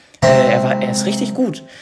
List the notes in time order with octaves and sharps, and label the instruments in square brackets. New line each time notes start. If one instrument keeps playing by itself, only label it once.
[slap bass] C3 F#3 G#3 [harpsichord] C4 E5 A#5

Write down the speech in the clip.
äh, er, war, er ist richtig gut.